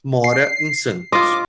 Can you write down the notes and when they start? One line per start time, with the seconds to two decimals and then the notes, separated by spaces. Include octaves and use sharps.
0.24 C7
1.12 F4 D#5 C6 D6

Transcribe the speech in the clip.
Mora em Santos.